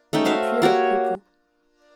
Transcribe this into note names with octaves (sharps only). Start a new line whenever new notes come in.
A3 C#4 D#4 G5
F#4 C5 E5 F5
A#3 F#4 G4 C#5